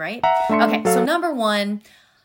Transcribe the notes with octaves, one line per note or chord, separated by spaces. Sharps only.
E5 F#5 A#5
A3 D4 E5 C6 C#7
F#3 A4 F5